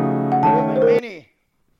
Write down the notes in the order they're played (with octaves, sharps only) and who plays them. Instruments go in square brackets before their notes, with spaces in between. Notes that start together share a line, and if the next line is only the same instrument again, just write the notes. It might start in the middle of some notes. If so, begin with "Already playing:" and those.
Already playing: [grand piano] C#3 F3 A3 D#4 F#4
[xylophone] F#5
[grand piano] D#3 A3 C#4 [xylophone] A5
[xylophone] C5
A#4